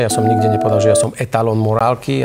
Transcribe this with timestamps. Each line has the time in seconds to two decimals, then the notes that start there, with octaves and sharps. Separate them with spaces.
0.10 B3 E4 A4 F#5
0.25 F#5
0.39 E5
0.54 E5
0.69 D5
0.83 D5